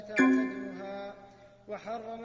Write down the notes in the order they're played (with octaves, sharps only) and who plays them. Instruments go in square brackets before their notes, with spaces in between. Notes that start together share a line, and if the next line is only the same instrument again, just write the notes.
[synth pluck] C4 F#4 G#6 A6 C7 D7